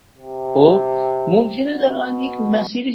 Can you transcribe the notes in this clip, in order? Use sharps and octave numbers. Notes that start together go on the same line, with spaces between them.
C3
B2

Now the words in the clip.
خب ممکنه در آن یک مسیر